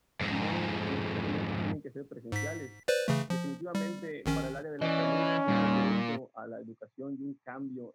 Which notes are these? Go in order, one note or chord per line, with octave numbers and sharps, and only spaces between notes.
F2 G#2
G#2 B6
B4 C5 D5
C#3 E3 A3
F3
G3
A#1 D#3 C#4
E3 C#4 D5 D#5
A#2 G3 D#4